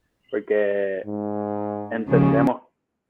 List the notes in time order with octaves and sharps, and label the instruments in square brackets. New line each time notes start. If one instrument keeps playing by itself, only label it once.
[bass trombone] G#2
[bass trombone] D#2 [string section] C#3 F3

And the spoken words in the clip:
porque entendemos